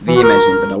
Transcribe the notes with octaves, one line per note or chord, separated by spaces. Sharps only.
E3
F#4
A#4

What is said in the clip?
viimeisimpänä